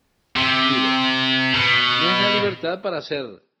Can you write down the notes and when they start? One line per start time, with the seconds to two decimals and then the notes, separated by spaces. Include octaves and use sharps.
0.36 C3
1.54 B2